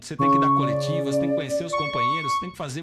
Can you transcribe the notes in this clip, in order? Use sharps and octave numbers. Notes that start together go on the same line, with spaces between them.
C#3 C#6
D5
C#6